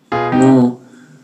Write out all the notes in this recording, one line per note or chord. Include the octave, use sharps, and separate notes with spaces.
B2 F4 G#4
D#4 G4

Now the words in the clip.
no,